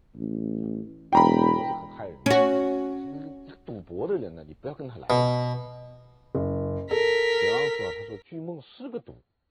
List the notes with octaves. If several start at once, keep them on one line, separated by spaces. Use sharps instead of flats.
A1
E1 G5 A#5 B5
C#4 F#4
B2
F#1
A4 A#4 B6